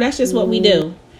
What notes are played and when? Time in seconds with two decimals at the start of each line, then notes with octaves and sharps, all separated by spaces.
0.24 F#3